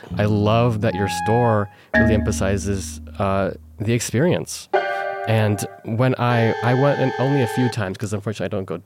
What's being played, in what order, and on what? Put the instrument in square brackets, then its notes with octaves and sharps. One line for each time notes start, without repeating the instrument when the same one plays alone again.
[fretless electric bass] F2
[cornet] G#5
[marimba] D#2 A#3 G#6 A#6
[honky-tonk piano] G4 D5 D#5 F5 F#6 G6
[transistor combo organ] G#4 A4 G5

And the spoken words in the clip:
I love that your store really emphasizes uh, the experience. And when I I went in only a few times because unfortunately I don't go